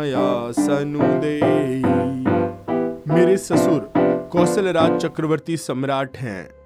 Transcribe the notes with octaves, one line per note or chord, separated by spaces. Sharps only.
D3 G3 D4 G4
D3 G3 D4 G4
C3 F3 C4 G4
C3 F3 C4 G4
G2 F3 B3
G2 F3 B3
E3 B3 E4 G4
E3 B3 E4 G4
C3 F3 B3 D4 G4
C3 F3 B3 D4 G4
D3 F3 B3 D4
D3 F3 B3 D4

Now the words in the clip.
आसनु देई। मेरे ससुर कौशलराज चक्रवर्ती सम्राट हैं,